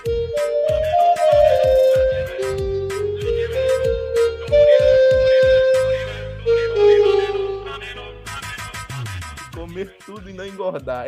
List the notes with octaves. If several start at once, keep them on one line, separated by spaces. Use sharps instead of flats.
A#4
D5
D#5
F5
D#5
D5
D#5
C5
G4
G#4
A#4
C5
A#4
A#4
D5
C5
A#4
G#4
G#4
G4